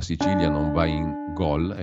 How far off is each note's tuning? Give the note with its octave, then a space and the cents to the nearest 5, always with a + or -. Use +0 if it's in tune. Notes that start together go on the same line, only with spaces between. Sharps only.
D4 +0 G#5 +45